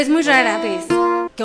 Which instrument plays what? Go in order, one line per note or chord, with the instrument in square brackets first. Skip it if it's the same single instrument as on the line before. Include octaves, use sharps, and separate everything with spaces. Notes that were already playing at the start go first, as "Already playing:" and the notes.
[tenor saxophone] E3
E4
[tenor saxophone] A#3 [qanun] F4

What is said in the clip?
es muy rara vez que